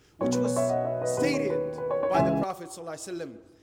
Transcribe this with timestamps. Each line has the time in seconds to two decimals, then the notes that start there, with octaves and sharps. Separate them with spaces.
0.21 B1 B2 C#5
0.33 B4
0.45 C#5
0.56 C#5 E5
0.69 D#5 F#5
0.85 C#5 E5
1.02 B4 D#5
1.17 D#2 D#3 B4
1.34 C#5
1.50 B4
1.78 B4
1.91 C#5
2.03 C#5
2.14 C#2 C#3 E3 E5 G#5